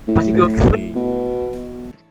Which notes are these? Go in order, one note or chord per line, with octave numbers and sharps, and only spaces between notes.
A2
B2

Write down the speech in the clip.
masih 20 i-